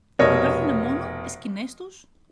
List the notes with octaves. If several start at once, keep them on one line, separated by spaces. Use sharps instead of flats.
F1 B2 A#4 C#5 D#5